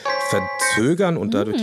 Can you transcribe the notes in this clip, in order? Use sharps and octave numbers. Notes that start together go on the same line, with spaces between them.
C5 C#5 G#5 B6
C5 G6 A#6 C#7